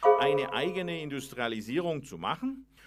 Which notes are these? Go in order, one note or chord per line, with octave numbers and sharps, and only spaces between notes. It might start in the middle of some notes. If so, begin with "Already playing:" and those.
G#4 C5 F5 B5 C#6 D6